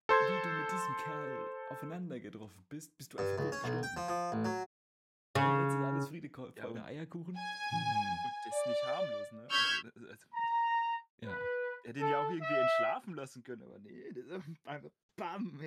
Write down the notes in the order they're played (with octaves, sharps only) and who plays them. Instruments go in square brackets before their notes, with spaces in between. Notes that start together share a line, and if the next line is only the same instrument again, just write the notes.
[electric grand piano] A4 C5 C6 G#6
[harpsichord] G2
C#2
C#4
B1
G5
F3
F3
A1
F#3
[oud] C#3
[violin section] G#5
D5
C#6 E6 F6 G6 G#6 B6
[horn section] A#5
B4
A4
E5